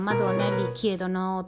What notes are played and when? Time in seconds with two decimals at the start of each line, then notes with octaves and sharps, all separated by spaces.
0.10 B2 A#4
0.28 C#5
0.37 B2 B4
0.51 A#4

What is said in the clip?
Madonna e gli chiedono